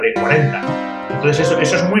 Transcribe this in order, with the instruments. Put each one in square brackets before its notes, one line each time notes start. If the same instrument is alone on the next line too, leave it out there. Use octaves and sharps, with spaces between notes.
[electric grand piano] G3 [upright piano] F4
[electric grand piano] C4 D#4
[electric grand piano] G3 [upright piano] G4
[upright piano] B4
C5
[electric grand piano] C4 D#4
[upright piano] C#5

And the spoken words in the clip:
de 40, ¿no? Entonces eso, eso es muy